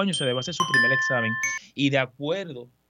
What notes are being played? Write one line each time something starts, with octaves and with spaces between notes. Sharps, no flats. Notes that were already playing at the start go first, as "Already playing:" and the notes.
G7
C6
A6
C#7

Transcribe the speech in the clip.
años se debe hacer su primer examen y de acuerdo